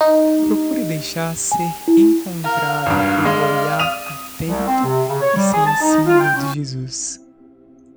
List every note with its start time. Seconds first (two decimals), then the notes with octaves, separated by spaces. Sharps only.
0.01 D#4
1.52 G#5
1.88 E4
2.44 A#4 F5
2.86 G#1 G2 A#4
3.25 G#3 D5
3.80 D#6 D#7 F7
4.46 C2
4.67 C4
4.84 C3
5.08 C#3
5.21 C#5
5.36 G3
5.53 G#4
5.65 A5
5.81 D#4
6.05 F4
6.20 G5
6.35 C#4